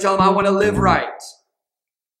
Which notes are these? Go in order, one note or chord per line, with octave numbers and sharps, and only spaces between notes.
F#3
G3
G2
B1